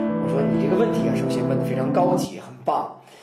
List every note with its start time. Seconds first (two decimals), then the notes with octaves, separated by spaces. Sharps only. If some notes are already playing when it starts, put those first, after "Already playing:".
Already playing: A3 D4 E4
0.08 E3
0.23 E3
0.38 A3
0.53 E4
0.68 E3
0.83 A3
0.99 C3
1.13 C3
1.28 E3
1.44 A3
1.58 A3
1.73 C4
1.87 D3
2.03 E4